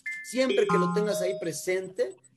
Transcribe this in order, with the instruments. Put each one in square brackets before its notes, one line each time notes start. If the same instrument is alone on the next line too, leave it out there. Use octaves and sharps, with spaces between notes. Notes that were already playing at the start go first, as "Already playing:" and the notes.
[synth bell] A6 C7
G4 G#4
F3 G#5 C6 D#6 F6
D#5